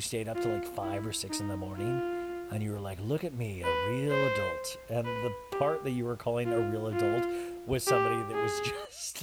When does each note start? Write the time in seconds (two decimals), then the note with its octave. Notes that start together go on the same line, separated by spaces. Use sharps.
0.35 F4
0.83 E4
1.30 D#4
1.76 F4
3.65 B4
4.11 C5
5.05 B4
5.53 G4
6.45 F4
6.93 F4
7.87 G4
8.34 G#4